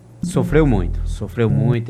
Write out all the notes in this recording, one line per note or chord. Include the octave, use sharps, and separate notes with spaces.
F3
F3
E1
C#3